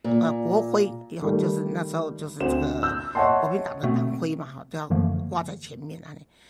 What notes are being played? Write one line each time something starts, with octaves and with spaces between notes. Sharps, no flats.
A#2
D#3 G3 A3
D2 C4 E7
E6 G6
C#5 D#5 E5 F#5 A5 C6
B2 A3 B3 C4
F#2 D3 E3 F3 A3 A#3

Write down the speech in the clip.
呃国徽，然后就是那时候就是这个国民党的党徽嘛，哈，都要挂在前面那里。